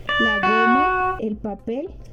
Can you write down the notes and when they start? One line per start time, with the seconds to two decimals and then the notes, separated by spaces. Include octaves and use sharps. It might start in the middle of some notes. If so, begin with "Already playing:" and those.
0.09 D5
0.43 F#4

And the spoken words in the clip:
la goma, el papel